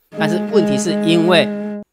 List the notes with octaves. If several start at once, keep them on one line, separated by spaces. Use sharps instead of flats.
G#3
G#3
G#3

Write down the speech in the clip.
但是问题是因为